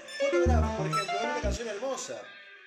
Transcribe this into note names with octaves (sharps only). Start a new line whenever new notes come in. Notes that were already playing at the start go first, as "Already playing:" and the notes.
A6
C#5
F4
D#2
A3
D#3
E6
F5
D4
B1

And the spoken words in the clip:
Photograph, por ejemplo, es una canción hermosa